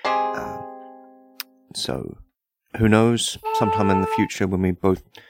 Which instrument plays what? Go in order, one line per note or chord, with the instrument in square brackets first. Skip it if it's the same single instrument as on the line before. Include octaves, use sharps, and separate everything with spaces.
[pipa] G#3 C4 G4 G#4
[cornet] A4 [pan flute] A5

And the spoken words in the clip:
Um, so, who knows? Sometime in the future, when we both